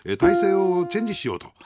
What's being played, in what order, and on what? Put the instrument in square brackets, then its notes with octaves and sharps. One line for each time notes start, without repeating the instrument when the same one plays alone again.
[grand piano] F4